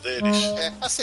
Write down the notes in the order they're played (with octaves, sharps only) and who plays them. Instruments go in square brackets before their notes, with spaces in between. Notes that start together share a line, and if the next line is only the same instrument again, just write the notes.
[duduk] G#3